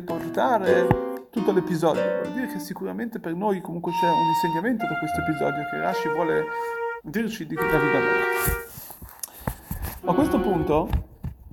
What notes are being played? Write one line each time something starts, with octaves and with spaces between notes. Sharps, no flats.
B2 E4
A#3 C4 F#4 G4 B4
D#4 F4 F#4
F#3 C#4 B4 C5 D5
D4
A#5
F5
A#4
F#4 G4 A#4
F#3 C4 F4 F#4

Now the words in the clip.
portare tutto l'episodio. Vuol dire che sicuramente per noi comunque c'è un insegnamento da questo episodio che Rashi vuole dirci di David Amelech. A questo punto,